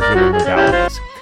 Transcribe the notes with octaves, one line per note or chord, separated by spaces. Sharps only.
A#4 D5
F3 F#3 F#4
G#4
C#4
C#4 E4 G4
F4 C5